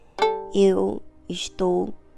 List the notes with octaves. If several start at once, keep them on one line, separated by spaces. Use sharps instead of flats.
G3 A4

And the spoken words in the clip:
eu estou